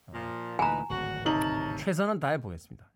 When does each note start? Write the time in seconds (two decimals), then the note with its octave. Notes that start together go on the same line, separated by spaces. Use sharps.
0.13 A#2 F3
0.59 D2 A#2 E3 D#4 B4 G#5 A#5
0.90 D1 G#1 F#4
1.25 C3 D#4 A#4 C#5 A5 F#7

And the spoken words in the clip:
어, 최선은 다해 보겠습니다.